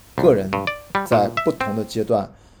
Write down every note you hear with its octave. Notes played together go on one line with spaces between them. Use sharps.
C2
G2
D5
G3
A#2
E5
C4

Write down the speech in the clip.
个人在不同的阶段，